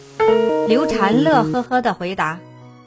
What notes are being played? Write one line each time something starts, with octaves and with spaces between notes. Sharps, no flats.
A4
A3 A#4
D#4
D#4
A3
D#3
D#3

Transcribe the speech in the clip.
刘禅乐呵呵地回答